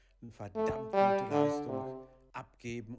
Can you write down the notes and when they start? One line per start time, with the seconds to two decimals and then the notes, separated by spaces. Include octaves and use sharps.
0.55 A3
0.93 G3
1.31 D3
1.68 C3